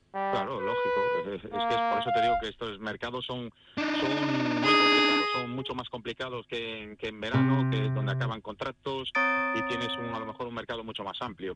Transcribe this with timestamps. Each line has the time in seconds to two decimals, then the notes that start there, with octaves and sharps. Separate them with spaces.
0.14 G3
0.58 B4
1.53 A#3
2.06 F5
3.78 D4 D#4
4.63 G#4 D#6
7.34 C3
9.15 C4 C#5 A#5 D#6 A6 D7